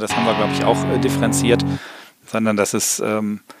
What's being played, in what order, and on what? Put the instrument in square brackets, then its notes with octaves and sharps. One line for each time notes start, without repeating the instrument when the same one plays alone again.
[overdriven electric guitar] F#2 C#3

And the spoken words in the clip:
Das haben wir, glaube ich, auch äh, differenziert sondern dass es ähm,